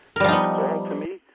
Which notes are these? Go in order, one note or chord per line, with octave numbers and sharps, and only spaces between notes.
F3 G3 B3 D#4 A#4